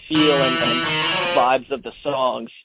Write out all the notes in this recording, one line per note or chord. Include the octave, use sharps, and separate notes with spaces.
E3
E3
E3
D#3
E3
F#3
F3